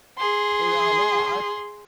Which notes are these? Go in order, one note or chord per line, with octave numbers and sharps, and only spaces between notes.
G#4 C6